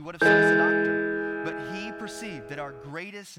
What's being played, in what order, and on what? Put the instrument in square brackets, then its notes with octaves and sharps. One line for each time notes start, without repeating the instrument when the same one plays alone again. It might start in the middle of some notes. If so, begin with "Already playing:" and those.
[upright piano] E3 G#3 [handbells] G6 A6